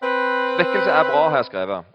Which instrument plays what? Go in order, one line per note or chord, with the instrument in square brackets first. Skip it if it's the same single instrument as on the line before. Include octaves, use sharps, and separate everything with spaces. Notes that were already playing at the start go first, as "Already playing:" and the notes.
[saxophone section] C4 B4